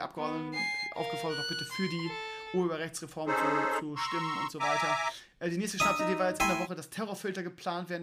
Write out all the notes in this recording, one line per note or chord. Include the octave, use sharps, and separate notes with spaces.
B3
G#5 C7
A#4 F5
F#6
C6
A4
C#4 D#4 G#4 A4 C5
A#5 C6 C#6 E6
E5 G#5 A#5 D6
E3 F#3 D4 E5 D#6
D#4
A3 E4 E5 G5 G#5 C6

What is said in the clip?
Abgeordneten aufgefordert, doch bitte für die Urheberrechtsreform zu, zu stimmen und so weiter. Äh, die nächste Schnapsidee war jetzt in der Woche, dass Terrorfilter geplant werden.